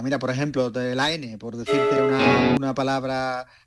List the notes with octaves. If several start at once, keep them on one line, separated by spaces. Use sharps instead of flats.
D4 G#4 E5
F#1 B2 C#4